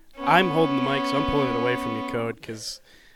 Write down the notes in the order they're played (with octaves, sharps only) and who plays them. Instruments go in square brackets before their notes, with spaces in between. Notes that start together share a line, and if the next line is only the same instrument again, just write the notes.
[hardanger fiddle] B3 C#4